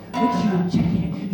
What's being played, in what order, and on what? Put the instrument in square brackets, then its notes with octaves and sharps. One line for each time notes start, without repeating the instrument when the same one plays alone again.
[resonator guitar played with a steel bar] B3 C4 F5